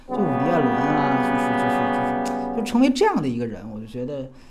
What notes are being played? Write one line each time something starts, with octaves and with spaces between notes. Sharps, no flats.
C#3 F#3 G3 B3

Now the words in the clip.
就伍迪·艾伦啊，就是就是就是，就成为这样的一个人，我就觉得